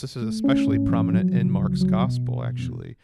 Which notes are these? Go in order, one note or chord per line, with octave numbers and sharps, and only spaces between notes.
A3
C#4
G#2
F3
F#3
C#3
D2
F#3
B2